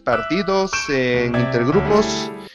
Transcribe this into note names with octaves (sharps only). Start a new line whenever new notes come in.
E5 D6 E6 F#6
C#6 G6 D7 E7
C2
C3 D5 E5 D6 G#6
D2 F#3
G3 A3 E4 G#4